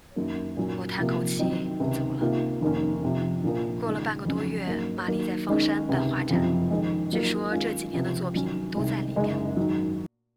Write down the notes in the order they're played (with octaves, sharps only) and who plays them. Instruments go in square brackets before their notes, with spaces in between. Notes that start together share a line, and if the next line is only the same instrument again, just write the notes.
[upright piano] F#2 D#3 F#3 A#3
A#2 F#3 C#4
C3 F3 A#3
D#3 F#3 C4 D#4
C#2 C3 D#3
C3 D#3 A#3 F4
F1 D#2 D#3 A#3 C#4
F2 C3 F3
A#1 A#2 F3 A#3
D#2 C#3 G#3
F2 C#3 F#3 C#4
G#2 F#3 A#3
D#3 F#3 A#3
D#2 D#3 G#3 C#4
C#2 C3 D#3
F#1 F2 C3 F3 C4
F2 D#3 G#3
D#3 F#3 A#3 F4 A#4
D#3 G#3 C#4 F4
C#2 C3 F3 C4
D#3 F#3 C#4
C2 C3 D#3 G#3
F#1 F#2 C#3 G#3
G#2 D#3 F#3